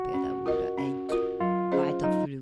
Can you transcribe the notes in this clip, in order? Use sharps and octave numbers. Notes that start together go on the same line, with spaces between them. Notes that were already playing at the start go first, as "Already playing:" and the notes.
Already playing: F#4
C#4
F4 A#4 D#5
C#4
F4 A#4 D#5
F#3 F4
C#4 G#4 C5 D#5
F#3 D#4